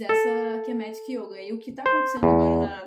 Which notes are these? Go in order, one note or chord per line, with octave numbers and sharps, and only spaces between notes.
A4
C5
E2